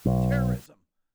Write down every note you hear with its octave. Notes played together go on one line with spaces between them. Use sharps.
B1